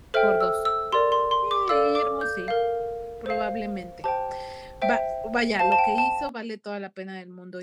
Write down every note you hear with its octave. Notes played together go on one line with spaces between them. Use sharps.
A4 C5 E5 G5 F6
E6
E6
G4 A#4 D5 C6
C6
C6
D6
A4 D5 F5 E6
D6
G6
A#4 F5
C5 F5
G4 C5 G5 A5
C5 E5 G5
C5 F5 A5
A5
G5
A5